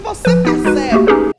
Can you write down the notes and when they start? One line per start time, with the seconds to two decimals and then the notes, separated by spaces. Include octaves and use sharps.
0.25 F3 B4
0.45 B3 D#4 G4
0.65 G#3 D#4 F#4 B4
0.92 A3 A#3 F#4 G4
1.07 C#4 D#4 G4 G#4 B4